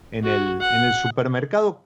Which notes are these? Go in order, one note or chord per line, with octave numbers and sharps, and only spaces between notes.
F#4
F#5